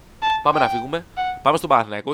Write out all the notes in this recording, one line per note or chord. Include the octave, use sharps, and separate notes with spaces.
A5
G5
F#5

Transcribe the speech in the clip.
πάμε να φύγουμε. Πάμε στον Παναθηναϊκό.